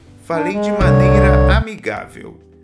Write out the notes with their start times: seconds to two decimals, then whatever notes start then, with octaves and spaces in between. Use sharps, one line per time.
0.33 D4
0.53 G#3
0.81 C2 D3 C#5